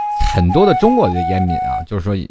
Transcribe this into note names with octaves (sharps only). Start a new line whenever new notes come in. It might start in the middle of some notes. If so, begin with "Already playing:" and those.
Already playing: G#5
G#5
F#5
G#5
F#5
F#5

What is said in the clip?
很多的中国的烟民啊，就是说